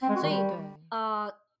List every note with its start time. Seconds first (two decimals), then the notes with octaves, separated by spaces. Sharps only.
0.02 C4
0.09 G#3
0.16 F#4
0.23 D#3
0.29 G3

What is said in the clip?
所以，对，呃，